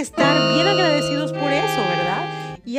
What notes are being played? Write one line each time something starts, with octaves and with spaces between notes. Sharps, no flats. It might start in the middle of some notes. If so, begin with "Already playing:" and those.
D#3 C4 E4 D#5 F6 F#6
G4 G#4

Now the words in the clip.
estar bien agradecidos por eso, ¿verdad? Y